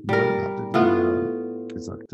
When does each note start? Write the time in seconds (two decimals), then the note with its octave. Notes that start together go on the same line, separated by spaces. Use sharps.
0.09 G3 A#4
0.74 A2 B3 F4